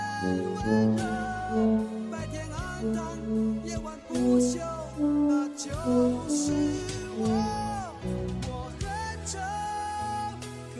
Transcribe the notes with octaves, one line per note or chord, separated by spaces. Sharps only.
F#2
A2
A3
A3
A3
B3
D4
B3
D4
A3
F#3